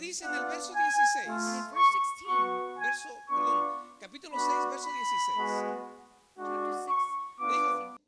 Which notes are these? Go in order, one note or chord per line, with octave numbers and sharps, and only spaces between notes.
B3 D4 F4 F#5
G#5
A3 F4
C#6
B3 F#4 C#6
G#5
B3 D4 F4 C#6
B3 D4 F#4 B5
B5
G#3 B3 F#4
G#3 D4 F#4
C#6
B3 D4 F4 D6